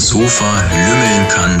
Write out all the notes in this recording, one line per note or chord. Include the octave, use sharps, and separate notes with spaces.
C#5 D#5
E4 A4